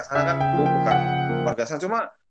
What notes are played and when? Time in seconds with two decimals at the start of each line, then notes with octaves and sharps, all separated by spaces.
0.15 C#3 E5
0.41 G5
0.53 F3 A#3
0.66 G5
0.91 C#3 F#5
1.29 F3 A#3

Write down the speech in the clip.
sana kan gue bukan warga sana cuma